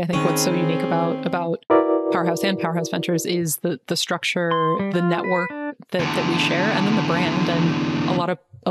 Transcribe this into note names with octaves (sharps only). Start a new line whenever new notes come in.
D#3 C4 C#4 G#4 B4
E4 F#4 A#4 B4 D5
C6
G3
F4
B4
D4
E2 D3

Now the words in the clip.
I think what's so unique about about Powerhouse and Powerhouse Ventures is the the structure, the network that that we share, and then the brand. And a lot of a